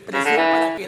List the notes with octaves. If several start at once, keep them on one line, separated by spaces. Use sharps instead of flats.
C#3
D3
E3